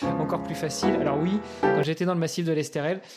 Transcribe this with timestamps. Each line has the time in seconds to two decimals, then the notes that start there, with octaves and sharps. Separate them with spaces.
0.02 E2 C#3 F3 G#3 C#4
0.83 E2 B2 G3 A#3 E4 F#4
1.63 C#3 E3 G3 G4 A4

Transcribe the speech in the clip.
encore plus facile. Alors oui, quand j'étais dans le massif de l'Estérel,